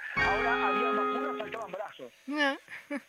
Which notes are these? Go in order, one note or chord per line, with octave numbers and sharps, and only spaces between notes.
C4 F4 G#4 G5 A#5 C#6